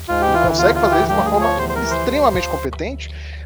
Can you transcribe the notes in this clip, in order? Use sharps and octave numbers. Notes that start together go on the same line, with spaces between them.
G#2 F4
G4
E3 F4
E2 F4
F4
E3
G4
G2 G4
G#4
F3
C#5
E2 C5
C5
A#4
E3
C5
G2
F3